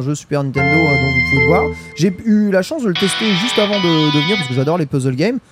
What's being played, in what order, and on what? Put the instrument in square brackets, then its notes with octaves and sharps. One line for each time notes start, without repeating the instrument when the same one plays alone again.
[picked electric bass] F2 [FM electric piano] A4 F5 A5 [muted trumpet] C6
[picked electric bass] E2
[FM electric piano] A4
[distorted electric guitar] E3 F#4
G3 A4
B3 B5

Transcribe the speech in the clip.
un jeu Super Nintendo euh, dont vous pouvez le voir. J'ai eu la chance de le tester juste avant de, de venir parce que j'adore les puzzle games.